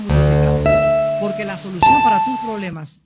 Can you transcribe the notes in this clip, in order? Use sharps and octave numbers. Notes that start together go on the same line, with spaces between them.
D2
E5
A5